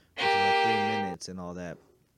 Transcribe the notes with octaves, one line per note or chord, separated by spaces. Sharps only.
A#3 G4